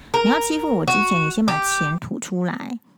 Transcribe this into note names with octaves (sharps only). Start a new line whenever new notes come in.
A#4
F#4
G4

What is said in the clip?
你要欺负我之前，你先把钱吐出来。